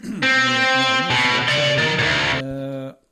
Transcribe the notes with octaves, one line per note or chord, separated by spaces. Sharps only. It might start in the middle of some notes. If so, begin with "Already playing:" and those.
C4
B2
D5 C6
D#3
D2 A#2